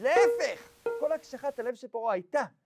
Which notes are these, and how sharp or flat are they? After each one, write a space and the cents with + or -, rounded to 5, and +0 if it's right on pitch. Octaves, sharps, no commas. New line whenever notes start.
A#4 +25
A#4 -5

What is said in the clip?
להפך, כל הקשחת הלב של פרעה הייתה